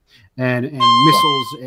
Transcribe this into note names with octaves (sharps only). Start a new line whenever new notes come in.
C6